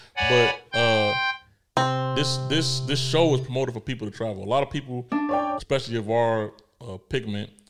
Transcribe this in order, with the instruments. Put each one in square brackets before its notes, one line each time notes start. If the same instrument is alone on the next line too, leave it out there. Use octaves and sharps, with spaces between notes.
[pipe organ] C#5 D5 F#5 G#5 B5
G5 C6 G6
[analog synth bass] C3 [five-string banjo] C4
[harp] D4
[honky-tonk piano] C#5 D5 G5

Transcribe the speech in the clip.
But uh, this this this show was promoted for people to travel. A lot of people, especially of our uh, pigment,